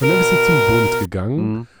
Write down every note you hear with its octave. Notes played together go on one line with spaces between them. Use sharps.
B2 A#4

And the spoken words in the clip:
Und dann bist du zum Bund gegangen, Mhm.